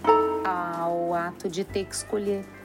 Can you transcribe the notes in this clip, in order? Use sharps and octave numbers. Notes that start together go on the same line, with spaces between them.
D#4 E4 A4 A#5